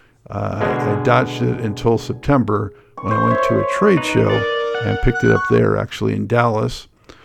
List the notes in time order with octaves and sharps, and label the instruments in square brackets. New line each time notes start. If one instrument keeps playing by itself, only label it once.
[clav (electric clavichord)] B2 D3 G#3 [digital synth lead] G#4
[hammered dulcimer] C#6
C5
C#5 E5
[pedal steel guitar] D#4 B4
[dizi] A#4 [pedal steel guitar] D5
[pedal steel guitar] F#5
[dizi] F#6
C#6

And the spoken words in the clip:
Uh, I, I dodged it until September when I went to a trade show and picked it up there, actually in Dallas,